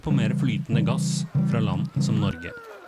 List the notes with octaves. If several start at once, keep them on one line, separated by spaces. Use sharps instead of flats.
C#3 E3 G3
C#3 E3 G3
C#3 E3 G3
C#3 E3 G3